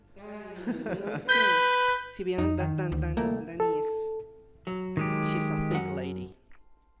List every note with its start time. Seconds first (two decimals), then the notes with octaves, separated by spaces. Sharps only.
1.29 B4 G6 B6
2.38 F2 D#4
2.60 D#3
2.92 D2
3.17 C2 A3 A#3
3.60 A4
4.67 F#3
4.97 D#3 G#3 G4
5.71 F#2 F#5